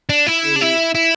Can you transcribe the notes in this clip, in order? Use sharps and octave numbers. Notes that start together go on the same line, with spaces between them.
D4
E4
D4
E4
E4